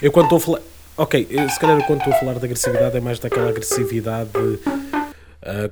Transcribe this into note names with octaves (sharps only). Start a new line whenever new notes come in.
A5
F#5
G5
A5
G5
F#5
E5
B4
C#5
G4
A4
G4
G4
C#4
D4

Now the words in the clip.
Eu quando estou a falar. Ok, se calhar eu quando estou a falar de agressividade é mais daquela agressividade. ah,